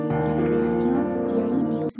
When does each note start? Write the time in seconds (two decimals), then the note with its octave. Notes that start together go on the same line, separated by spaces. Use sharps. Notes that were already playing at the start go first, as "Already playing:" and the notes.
Already playing: D#3 A#3 D4
0.10 D#2
0.38 F3 A#3
0.67 F3
0.95 G2 D4
1.05 C4
1.15 A#3
1.23 G2 C4
1.51 D#3 A#3 D4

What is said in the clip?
la creación y ahí Dios